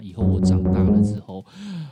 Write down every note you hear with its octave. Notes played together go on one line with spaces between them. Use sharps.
F#2
F#2
F#2
F#2
G#2